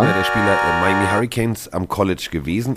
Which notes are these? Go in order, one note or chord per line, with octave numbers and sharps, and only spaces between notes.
F#4 A#4 D5 G#5 A#5 F6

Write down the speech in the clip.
einer der Spieler äh, Miami Hurricanes am College gewesen.